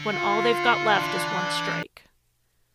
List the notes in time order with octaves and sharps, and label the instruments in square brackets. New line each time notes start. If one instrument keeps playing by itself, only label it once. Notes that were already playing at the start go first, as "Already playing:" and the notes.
Already playing: [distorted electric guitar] D3
[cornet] F4
[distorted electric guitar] E3 [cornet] D4